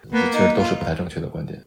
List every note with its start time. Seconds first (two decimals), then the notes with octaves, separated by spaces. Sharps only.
0.12 A#3 B3
0.35 D#4
0.56 F4